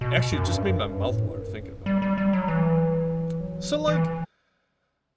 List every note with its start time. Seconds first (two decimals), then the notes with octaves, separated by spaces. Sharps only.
0.01 B2
0.32 F#2
0.46 G2
0.62 F#2
0.94 G2
1.09 A2
1.24 G2
1.40 F#2
1.86 G3
2.02 G3
2.18 G3
2.33 F#3
2.48 E3
3.40 F#3
3.72 E3
3.88 E3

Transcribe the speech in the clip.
Actually, it just made my mouth water thinking about it. So like,